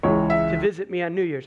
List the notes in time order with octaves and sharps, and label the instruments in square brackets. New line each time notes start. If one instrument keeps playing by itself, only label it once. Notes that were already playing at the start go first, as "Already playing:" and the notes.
[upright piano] C#2 C#3 E3 C#5
E5